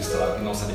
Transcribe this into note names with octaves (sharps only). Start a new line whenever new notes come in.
G#4 B4 E5 G#5 C#6